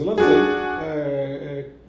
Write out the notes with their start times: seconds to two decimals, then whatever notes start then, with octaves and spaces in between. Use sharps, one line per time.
0.18 D4 F#4 G#4